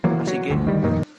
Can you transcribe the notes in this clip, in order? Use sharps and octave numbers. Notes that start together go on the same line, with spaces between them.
E3 F#3 A#3
F#3
G1 D2
D#3 G3
F2 A#2 D#3 A#3